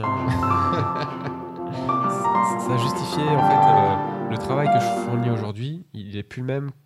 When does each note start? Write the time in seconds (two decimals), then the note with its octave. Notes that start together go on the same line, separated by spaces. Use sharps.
0.04 C3 C6
0.20 F2
0.35 F2
0.43 E6
0.50 F2 D6
0.65 F2
0.81 F2
0.96 F2
1.12 F2
1.27 F2
1.42 F2
1.58 F3
1.74 C3
1.89 A#2 D6
2.04 G3
2.19 A#2
2.24 A#5
2.35 G3 C6
2.50 A#2
2.66 A#2
2.81 F2
2.96 F2
3.12 F2
3.27 D3 A5
3.38 G5
3.42 G3
3.50 A5
3.58 D3 G5
3.73 G3 A5
3.88 G3
4.04 A#2
4.20 A#2
4.35 G3
4.50 A#2
4.65 G3 F5
4.81 A#2
4.96 A#2
5.12 A#2
5.27 G3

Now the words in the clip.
hein. Ça justifiait en fait euh, le travail que je fournis aujourd'hui, il est plus le même